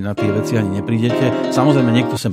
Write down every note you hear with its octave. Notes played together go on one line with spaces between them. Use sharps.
D#3 G3 A#3 C#4 F4
C3 F3 G#3 C4 D#4
C#4
C4
C4 D#4
C#4 F4
F4
D#4 G4
A#3